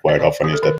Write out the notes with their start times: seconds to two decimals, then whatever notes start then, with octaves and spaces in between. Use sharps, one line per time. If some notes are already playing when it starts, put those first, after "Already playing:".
0.08 C5
0.19 D5
0.44 G4
0.53 A4
0.63 D#3 A#4